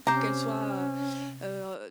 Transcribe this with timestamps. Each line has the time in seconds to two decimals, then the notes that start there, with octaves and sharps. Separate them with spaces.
0.07 C3 C#4 C5 A#5 D6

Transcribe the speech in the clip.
pour qu'elle soit euh, euh,